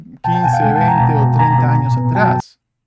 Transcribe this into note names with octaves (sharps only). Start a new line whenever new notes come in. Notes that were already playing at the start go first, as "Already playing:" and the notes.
B2 G5 A5
G5 A5
B2 F#5 G#5
F5 G5
G#3 F#5 G#5
G5 A5
B2
G#5 A#5
B2
B2
B2 G#5 A#5
B2
A2
B3
F#3 G5 A5